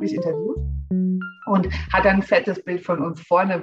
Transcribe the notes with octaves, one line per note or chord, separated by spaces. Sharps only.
D#4
C5
A4
C#2
F#3
F6
E6
D#2
B1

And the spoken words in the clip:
mich interviewt und hat dann ein fettes Bild von uns vorne.